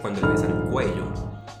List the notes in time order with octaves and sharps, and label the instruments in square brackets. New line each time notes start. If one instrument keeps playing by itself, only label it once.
[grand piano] D#1 A#1 G#2 A4 B5 F6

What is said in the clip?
cuando le besan el cuello.